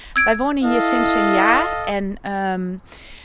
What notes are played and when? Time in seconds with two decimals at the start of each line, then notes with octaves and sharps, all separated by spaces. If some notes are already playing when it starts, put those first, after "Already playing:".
0.16 E6 G#6 D7
0.64 E4 A4 D#5 F5